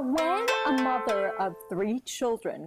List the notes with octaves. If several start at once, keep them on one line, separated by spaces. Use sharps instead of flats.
C4
A3 A4 C5
A3
A3